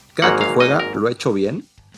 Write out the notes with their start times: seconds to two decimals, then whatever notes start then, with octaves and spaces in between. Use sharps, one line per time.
0.22 G#1 G#2 F#3 A#3 F#5
0.41 F5
0.60 D#5
0.80 A#4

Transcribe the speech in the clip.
cada que juega lo ha hecho bien.